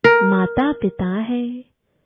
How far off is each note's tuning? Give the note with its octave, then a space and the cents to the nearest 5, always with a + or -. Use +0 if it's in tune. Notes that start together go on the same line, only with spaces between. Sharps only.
A#4 +10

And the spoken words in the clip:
माता पिता है।